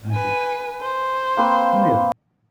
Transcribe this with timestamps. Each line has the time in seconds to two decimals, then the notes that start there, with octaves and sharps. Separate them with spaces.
0.12 B4 G#5
0.81 C5
1.37 A#3 C4 B4